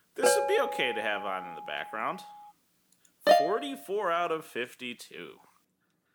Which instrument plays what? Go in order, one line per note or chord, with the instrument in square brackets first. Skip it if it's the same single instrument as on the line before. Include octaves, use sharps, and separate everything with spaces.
[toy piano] B4 C#5 [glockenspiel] G#5
[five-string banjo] D5 D#5 F5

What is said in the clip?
this would be okay to have on in the background. 44 out of 52.